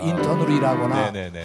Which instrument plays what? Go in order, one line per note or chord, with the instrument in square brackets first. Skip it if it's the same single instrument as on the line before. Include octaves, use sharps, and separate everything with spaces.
[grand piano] C5
[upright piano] D3 G3 D4 [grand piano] B3 B4
[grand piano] B3 B4
F4
D#3 D#4
F3 F4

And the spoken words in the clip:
인턴으로 일하거나 네네네.